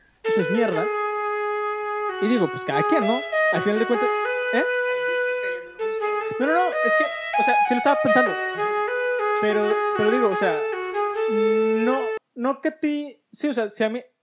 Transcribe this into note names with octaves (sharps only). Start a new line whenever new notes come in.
A4
B4
A4
A4
G#4
F#4
G#4
E5
D#5
F#4
F#4
G#4
B4
A4
G#4
A4
B4
D#5
E5
G#5
F#5
D#5
D#5
F#4
G#4
B4
G#4
F#4
F#4
G#4
G#4
F#4
G#4
G#4
A4
F#4
G#4
A4